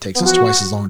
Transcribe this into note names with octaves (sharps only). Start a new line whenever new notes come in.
B3
F3
F#4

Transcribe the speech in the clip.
takes us twice as long